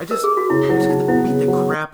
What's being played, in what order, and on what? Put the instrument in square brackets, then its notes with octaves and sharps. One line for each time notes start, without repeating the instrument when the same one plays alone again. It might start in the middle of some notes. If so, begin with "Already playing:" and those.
[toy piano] A#4
G#4
F#4
[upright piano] C#3 [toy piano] E4
[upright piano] F#3 [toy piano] E4
[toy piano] E4
[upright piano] C#3 [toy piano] D#4
[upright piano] B3 [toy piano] E4
[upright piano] C#3
F#3